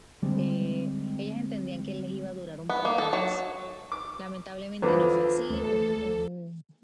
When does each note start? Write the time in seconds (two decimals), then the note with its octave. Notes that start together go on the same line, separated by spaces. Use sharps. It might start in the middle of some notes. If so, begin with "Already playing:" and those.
0.22 D3 G3 G#3 C4
2.70 B3
2.85 A#3
2.98 A4
3.13 F#3
3.92 D6
4.82 E2 D3 F4 B4 C5
5.50 D#2 A3 A4